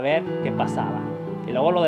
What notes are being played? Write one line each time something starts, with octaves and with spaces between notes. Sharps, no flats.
F#3
E3
A2
D3
D3
E3
G3
A3